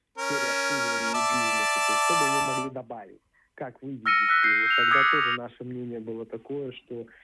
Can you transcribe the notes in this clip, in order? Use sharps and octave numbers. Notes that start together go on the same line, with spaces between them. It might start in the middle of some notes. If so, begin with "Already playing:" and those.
C#4 A#4
D5 E5 A5
E6 F6 A#6 C#7 D#7
E6 F#6 B6
G6 C7
G6 F7
D6 D#6 G#6 A6 C7 C#7
G#6